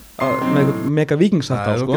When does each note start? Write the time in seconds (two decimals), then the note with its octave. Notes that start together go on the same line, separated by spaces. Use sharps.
0.20 C3 C6 C7
0.40 F#3 C4 D#4
0.59 A2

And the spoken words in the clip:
að, með eitthvað mega vikingsætt á, Nei, Þú sko.